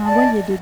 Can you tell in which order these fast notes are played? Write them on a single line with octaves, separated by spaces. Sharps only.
A5 D5 G#5 D#5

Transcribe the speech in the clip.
un voilier de